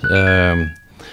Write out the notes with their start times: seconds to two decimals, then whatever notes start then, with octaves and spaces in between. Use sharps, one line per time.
0.04 F#6
0.16 D7
0.27 G#6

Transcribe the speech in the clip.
Eh,